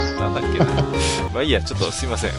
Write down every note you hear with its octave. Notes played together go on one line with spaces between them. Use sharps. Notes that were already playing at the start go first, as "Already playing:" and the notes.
Already playing: C#4 G#4
F4
G3 G#4
C#3
C#4 A#4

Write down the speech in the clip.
なんだっけな。まあいいや、ちょっとすいません。